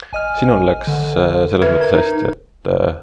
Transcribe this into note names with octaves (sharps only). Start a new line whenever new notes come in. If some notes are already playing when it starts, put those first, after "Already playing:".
A1 D#5 G#5 F6
D3
B4 E5 F6
A#4 G#6
D#4